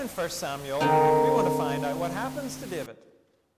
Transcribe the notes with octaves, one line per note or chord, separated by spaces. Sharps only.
D3 D#3 C4 D#4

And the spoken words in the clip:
in 1 Samuel, we want to find out what happens to David.